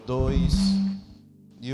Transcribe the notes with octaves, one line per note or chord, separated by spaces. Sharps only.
F#2
F#3
F3
D3
G3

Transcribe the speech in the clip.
2 e